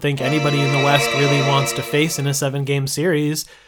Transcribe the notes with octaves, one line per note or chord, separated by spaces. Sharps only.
A#3 F4 D5 E6 B6 D7